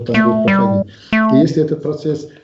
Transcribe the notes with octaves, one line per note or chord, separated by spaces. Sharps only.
A3
G3
A3